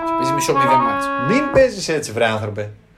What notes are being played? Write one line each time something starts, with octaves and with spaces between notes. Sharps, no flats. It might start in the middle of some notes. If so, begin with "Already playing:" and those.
Already playing: E4
C#4
D#4
C#4